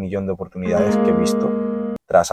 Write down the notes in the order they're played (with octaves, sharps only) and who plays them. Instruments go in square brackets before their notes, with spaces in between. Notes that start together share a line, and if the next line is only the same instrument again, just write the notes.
[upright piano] G#3
G#3
A#3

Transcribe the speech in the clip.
millón de oportunidades que he visto tras